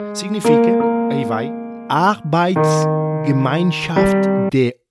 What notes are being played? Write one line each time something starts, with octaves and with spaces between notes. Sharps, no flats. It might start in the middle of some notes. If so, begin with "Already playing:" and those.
Already playing: G#3
A#3
A#3
D#3
G3